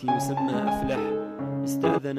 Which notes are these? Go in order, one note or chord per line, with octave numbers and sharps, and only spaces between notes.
C#3 G#5
A5
G#3
G#5
D#4 A4
C#3
E3 G#4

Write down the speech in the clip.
يسمى أفلح استأذن